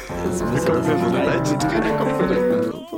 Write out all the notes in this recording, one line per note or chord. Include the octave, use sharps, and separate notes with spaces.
F2
F#3
D2
E3
F#2
F3
F#2
G3
C3
G3
D#2
A3
D3
C4
F#3
B3
A2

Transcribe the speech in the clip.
Es müsste kommt das mir so eine leichte Träne kommt mir da gerade.